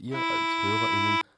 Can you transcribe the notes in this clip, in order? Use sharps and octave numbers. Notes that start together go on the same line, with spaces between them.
E4